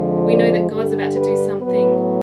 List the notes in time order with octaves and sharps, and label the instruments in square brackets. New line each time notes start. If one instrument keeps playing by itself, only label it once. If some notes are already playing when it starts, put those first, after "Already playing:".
Already playing: [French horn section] F2 D3 F3 G#3
D5
G2 D3 G3
B4
A2 F#3 B3 B4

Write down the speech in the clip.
we know that God's about to do something